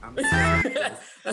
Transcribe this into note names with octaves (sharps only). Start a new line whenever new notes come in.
A5
E2 G5
E5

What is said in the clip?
I'm just gonna read this.